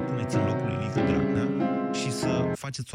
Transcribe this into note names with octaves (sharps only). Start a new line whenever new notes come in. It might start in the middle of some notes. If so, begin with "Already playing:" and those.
Already playing: C3 D#3 F#3 B3 E4
C3 D#3 F#3
C#3 E3 G3 C4 E4
E3 G#3 C4 F4
F2 C3 D#3 G#3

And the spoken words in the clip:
puneți în locul lui Liviu Dragnea și să faceți